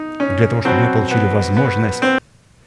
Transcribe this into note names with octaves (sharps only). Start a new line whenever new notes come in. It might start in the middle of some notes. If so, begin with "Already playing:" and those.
Already playing: D#4
C#4
B2 F#3 C4
B3
B3
C4